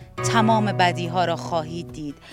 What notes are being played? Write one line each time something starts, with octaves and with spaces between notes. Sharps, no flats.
B2 B3 C#5